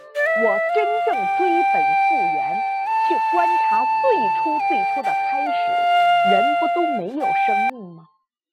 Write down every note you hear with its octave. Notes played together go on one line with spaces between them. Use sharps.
D5
E5
F5
G5
A5
G5
G5
F5
G5